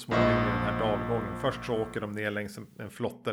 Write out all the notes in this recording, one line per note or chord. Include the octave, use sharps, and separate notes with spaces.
A#1 F3 D#5 C#6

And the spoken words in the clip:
småningom i den här dalgången. Först så åker de ner längs en, en flotte